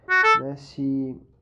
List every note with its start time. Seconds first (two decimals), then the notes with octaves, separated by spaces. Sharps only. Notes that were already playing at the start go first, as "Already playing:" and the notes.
0.10 F#4
0.24 A4